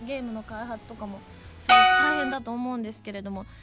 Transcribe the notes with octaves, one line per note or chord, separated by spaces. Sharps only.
F#4 F#5 D#6